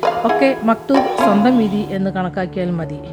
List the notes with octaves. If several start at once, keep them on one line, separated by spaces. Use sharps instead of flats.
B4 D#5 F5
E4 F#4 G#4
F#4 D5 G5
B3 C#4 F4